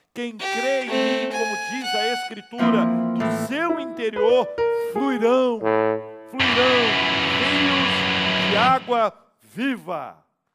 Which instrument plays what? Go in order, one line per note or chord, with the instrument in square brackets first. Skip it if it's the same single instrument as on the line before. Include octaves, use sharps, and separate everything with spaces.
[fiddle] G4
A3 C4
G#5
F#5
[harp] E3 F3 A#3 C4 E4
A2 E3
[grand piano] E4
B4
D5
A#4
G#4
[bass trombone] A2
[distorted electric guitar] F#2 E3